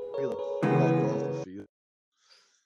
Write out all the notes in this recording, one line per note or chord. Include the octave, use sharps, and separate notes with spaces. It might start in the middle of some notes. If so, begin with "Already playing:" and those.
Already playing: G#4 B4
A#4 C#5
G#4 B4
C#3 E3 G#3 B3 G4 A#4
G#4 B4
A#4 C#5